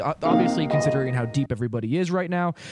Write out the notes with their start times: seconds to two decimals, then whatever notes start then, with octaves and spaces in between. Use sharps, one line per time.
0.25 C3 D#3 A#3 D#4 F5
0.70 D#5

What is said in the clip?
Obviously, considering how deep everybody is right now,